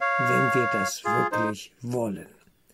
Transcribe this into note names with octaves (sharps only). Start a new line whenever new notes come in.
C#5 F5
F4 G#4
D#4 C5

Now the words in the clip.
wenn wir das wirklich wollen.